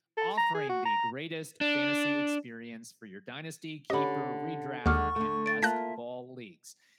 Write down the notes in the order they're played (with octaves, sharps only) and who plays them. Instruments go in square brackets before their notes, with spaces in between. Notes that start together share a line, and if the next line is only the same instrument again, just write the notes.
[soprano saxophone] A4
A#5
G#4
F#4
A#5
[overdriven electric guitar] D4
[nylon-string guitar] D3 C#4 [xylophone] G4 B5 [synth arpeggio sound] D#5
[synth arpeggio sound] D#2 [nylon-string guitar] D3 G#3 [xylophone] F#5 D6 F6 [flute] C#6
[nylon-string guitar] D3 A3
[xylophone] A6 D7
[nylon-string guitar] A#3 F4 [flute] E5 [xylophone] A5 [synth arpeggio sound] F#6 G6 A#6